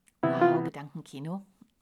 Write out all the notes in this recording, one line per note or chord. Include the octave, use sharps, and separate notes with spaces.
C3 E3 B3 E4
F4